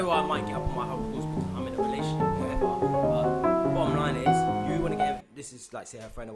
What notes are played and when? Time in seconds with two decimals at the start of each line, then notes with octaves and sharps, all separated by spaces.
0.13 F#3 A4 A5
0.34 G#2
0.55 G#1
0.75 G#1
0.96 A3
1.17 D#3
1.37 F#2
1.58 C4
1.78 A3 G#4 G#5
1.99 D#3
2.20 F#2 A4 A5
2.40 C4
2.61 F#3 G#4 G#5
2.82 C#3 G#4 G#5
2.94 C#5
3.02 D#2 D#4 D#5
3.23 C4 F#4 F#5
3.44 F#3 E4 E5
3.65 C#3
3.85 D#2
4.06 C4
4.26 E3 F#4 F#5
4.47 G#2
4.68 G#1
4.88 G#3
5.00 F#5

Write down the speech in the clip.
know I might get up on my horse because I'm in a relationship or Yeah. whatever, but bottom line is, you want to get in, this is like say a friend or